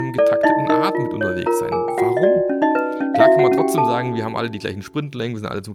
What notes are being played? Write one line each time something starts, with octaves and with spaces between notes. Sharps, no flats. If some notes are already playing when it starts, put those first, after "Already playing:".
Already playing: E4
A4 D5
D#4 E4 D#5
D#4 A#4 D#5
F4
C#5
F4 A#4 A#5
G#4 A#4 G#5
G5
F4 F#4 F#5
D#5
F#4 D5
C#4
D#4 D#5
B4
C#4
F5
E4 E5
F#4
F#4 F#5
C#4
G4 G5
A4 A5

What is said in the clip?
einem getakteten Art mit unterwegs sein. Warum? Klar kann man trotzdem sagen, wir haben alle die gleichen Sprintlängen, wir sind alle zum